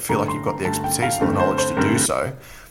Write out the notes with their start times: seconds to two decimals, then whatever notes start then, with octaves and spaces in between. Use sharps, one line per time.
0.09 G2 D3 A3 A#5
0.28 C6
0.46 A#5
0.65 G2 D3 A3 A5
0.84 G5
1.02 F5
1.21 G2 D3 A3 C4
1.40 C5
1.58 C5
1.77 G2 D3 A3 C4 A#4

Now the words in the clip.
feel like you've got the expertise or the knowledge to do so,